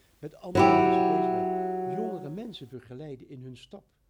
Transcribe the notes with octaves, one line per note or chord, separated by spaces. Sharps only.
F#3 E4 G4